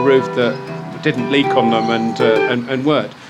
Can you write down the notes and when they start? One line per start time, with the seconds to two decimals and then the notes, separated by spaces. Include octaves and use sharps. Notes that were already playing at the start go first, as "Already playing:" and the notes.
Already playing: E2 B4
0.16 G3
0.41 C#3
0.67 E2
0.93 E2
1.18 G3
1.43 C#3 G4
1.68 E2
1.95 E2
2.19 G3 A4
2.36 G4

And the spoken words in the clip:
roof that didn't leak on them and, uh, and, and worked.